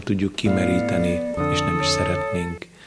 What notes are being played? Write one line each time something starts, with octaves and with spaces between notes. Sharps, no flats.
A2 B3 D5 F5
F2 D3 A4 D#6
C#5